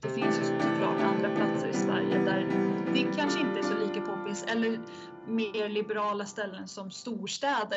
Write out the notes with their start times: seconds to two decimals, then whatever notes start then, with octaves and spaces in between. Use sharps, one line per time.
0.03 C3
0.21 E3 A3 D4 G4
0.40 C3
0.59 E3 A3 D4 G4
0.78 C3
0.97 E3 A3 D4 G4
1.16 C3
1.35 E3 A3 D4 G4
1.54 C3
1.73 E3 G3 B3
1.91 C3
2.10 E3 G3 B3
2.30 C3
2.48 E3 G3 B3
2.68 C3
2.86 E3 G3 B3
3.05 G3
3.24 D4 F4 A4
3.43 G3
3.62 D4 F4